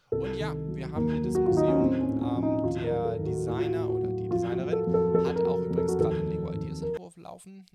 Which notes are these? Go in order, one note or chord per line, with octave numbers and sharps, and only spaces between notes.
C2 A4
D#3
F#3
D#2 A#3
F#3
F#4
F4
D#2
D#4
C#4
A2 C4
C#4
A2
C#4
F3
D#4
D#2 F4
A#4
F#3
A4
D#2
F#4
A2 F#4
F4
F#4
A2
F#4
F#3
F2 F4
F#4
F#3
A4
F2
A4
F2 A4
A4
A#4
F#3
F2
A4
F#4
D#2 A4
F#3
D#2
A#4